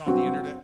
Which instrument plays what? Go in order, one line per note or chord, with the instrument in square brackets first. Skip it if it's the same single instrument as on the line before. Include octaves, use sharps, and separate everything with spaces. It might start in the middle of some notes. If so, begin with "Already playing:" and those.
[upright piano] G2 F#3 C4 F#4